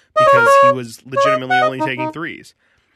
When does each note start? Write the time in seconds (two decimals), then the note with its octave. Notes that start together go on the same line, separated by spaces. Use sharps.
0.17 D#5
0.26 C#5
0.36 A#4
0.46 C#5
1.16 C#5
1.25 D#5
1.50 F#5
1.62 D#5
1.80 D#4
1.98 D#4